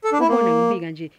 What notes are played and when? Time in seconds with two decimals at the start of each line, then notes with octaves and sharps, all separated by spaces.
0.04 A4
0.12 D4
0.21 E4
0.29 A#3